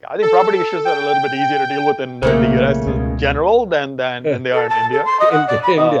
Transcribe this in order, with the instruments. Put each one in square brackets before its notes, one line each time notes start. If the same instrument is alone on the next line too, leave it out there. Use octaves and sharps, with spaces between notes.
[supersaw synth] A4
G5
[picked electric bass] B1 A#2 [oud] C#3 A3 A#3
[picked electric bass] C#2 B2 G#3
[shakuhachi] A4
A5
A4
C6
D#5
F#5
D5
B5
D#5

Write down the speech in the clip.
I think property issues are a little bit easier to deal with in, in the us in general than than, than they are in india. In the, india.